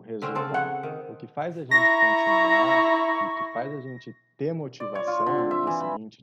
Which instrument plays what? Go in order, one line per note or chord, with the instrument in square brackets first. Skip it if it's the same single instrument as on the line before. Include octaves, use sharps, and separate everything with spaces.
[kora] D3 C4 C#4
C#3 C4 A4
[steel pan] F#5
[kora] D#3
[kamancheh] E4 [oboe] A#5 [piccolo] C#6 [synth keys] A#6
[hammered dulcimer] D5
C#5
F4
D3
C4
E5
E3
B5